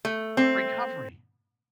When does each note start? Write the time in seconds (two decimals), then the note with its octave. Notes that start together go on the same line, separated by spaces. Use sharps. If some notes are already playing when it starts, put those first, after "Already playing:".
0.05 A3
0.37 C4